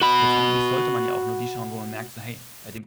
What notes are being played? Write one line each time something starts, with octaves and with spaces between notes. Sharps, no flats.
F#4 B5